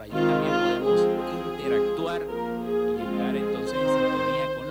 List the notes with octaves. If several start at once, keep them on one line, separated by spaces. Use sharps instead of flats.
D#3 G#3 C4 F4
F4
F3 G#3 C4 G#4
G#4
F3 G#3 C4
F3 A#3 A#4
G#4
F3 G#3 C4 F4
G#4
D#3 C4 C5